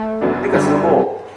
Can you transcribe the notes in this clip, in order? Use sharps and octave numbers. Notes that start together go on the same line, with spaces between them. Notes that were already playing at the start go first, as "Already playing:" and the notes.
Already playing: A3
F#1 F#2 F#3 B3 D4
G1 F#2 D3 F#3 G3
C3 F#3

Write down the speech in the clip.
那个时候，